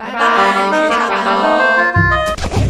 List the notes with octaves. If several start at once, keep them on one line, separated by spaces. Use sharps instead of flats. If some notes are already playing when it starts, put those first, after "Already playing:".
A#3
G3
G3
D#4
A#3
G3
G3
D#4
C5
F4
F4
D#5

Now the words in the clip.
拜拜，先下班喽，